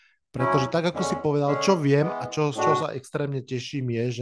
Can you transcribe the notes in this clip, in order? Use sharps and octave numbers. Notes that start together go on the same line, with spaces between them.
E2 C#3 F#3 C#4 E4
E2 D3 G#3 C#4
D3 G#3 C#4 G#4
E3 G#3 B3
A2 G#3 D4 F#4